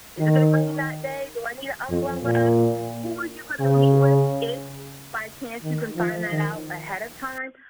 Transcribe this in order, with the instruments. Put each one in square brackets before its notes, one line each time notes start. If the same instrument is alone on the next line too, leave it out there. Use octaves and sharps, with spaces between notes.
[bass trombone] D#3
F2
A#2
C#3
D#3
F3
D#3